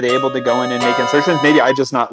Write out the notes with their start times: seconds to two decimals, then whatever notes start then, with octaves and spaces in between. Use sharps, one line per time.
0.09 C#5 D#5
0.46 D5 F#5 D#6
0.81 G3 C5 F5 B5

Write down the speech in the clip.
they able to go in and make insertions? Maybe I just not